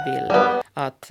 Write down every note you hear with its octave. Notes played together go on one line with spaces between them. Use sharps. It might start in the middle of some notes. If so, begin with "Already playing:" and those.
Already playing: F#5
G3 B3